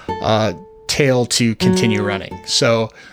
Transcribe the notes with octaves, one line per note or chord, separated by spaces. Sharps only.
A4
F#3
A4